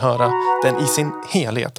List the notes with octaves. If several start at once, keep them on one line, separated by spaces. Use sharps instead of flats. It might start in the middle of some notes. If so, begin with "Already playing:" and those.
F#4 B5
A#5
B4 A#5
G#5
D#4
F#4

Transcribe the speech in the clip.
höra den i sin helhet.